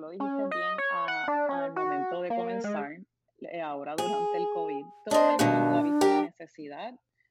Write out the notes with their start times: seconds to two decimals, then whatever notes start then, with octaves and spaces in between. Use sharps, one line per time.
0.20 C#4
0.51 D#5
0.78 C#5
1.08 F#5
1.28 D4
1.49 C#4
1.76 F#4
2.30 A#3
2.64 G#3
3.98 G#4
5.11 D4 C5 D#5
5.39 G2 B2 D#3 D4
6.01 G4 A#4